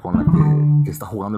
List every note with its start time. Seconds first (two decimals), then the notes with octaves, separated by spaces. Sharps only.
0.14 A3
0.20 D4
0.27 D#3
0.33 E3
0.39 D3